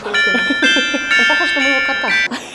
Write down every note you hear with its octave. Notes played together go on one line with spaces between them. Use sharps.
F6 A6 D7 F#7
G6 C7 E7 G7
F6 A6 C#7 F7
A6 D7 F#7
G6 B6 D7